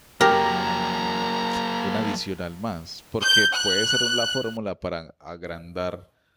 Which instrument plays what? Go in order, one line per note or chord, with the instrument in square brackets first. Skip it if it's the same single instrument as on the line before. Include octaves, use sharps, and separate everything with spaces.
[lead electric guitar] F#3 A#3 [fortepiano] G4 [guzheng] A#4 [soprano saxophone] A#5
[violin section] G6
F#6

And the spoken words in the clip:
Un, un adicional más. Porque puede ser la fórmula para agrandar